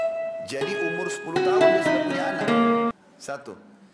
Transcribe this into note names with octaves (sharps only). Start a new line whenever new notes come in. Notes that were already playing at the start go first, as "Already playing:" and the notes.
Already playing: E5
G#4
F#4
E4
D#4
C#4
G#3
A#3